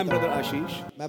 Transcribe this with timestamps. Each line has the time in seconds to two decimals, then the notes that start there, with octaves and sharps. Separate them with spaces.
0.11 A#2 B4
0.29 G#3
0.47 C#4
0.63 F3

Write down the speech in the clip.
am। Brother Ashish. मैं